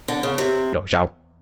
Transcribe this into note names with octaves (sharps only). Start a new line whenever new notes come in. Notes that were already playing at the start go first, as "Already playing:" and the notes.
D3
C#3
C3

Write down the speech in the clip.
Rồi sao?